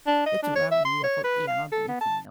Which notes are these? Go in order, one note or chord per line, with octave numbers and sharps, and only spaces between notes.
D4
D#5
D4
C#5
E5
C6
C#5
B4
F5
A4
B3
A5